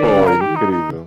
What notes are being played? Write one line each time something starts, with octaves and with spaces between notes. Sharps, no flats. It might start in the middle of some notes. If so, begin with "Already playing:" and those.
Already playing: D5
A#4
G4
D#4
D#4